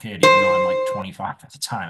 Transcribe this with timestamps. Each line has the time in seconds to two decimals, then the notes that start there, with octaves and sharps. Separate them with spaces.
0.23 C5